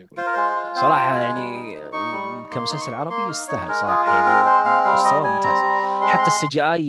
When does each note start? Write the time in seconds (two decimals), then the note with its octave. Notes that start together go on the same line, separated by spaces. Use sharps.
0.17 F4 C5
0.26 A#4
0.34 G#3 C5
0.56 F4
0.76 C4 C5
0.95 F4 G5
1.15 G#3 G#5
1.34 G3
1.54 D#4
1.73 D#4
1.92 D#4 C#6
2.13 G3
2.31 D#4
2.50 A#3 C6
2.70 D#4 C6
2.81 C#6
2.89 A#3
3.10 A#3 C6
3.28 D#4 F5
3.48 D#4 C#5
3.68 G#3 A#4
3.87 F4 G#4
4.07 G#3 A#4
4.26 C4 A#4
4.45 G#3 C5
4.65 C4 F5
4.85 G3 F5
5.04 G3 D#5
5.23 G3 G#5
5.44 C4 A#5
5.62 G3
5.82 C4
6.01 G#3 C6
6.10 A#5
6.18 G#3 C6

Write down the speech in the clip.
يقول. صراحة يعني كمسلسل عربي يستاهل صراحة يعني مستواه ممتاز. حتى ال CGI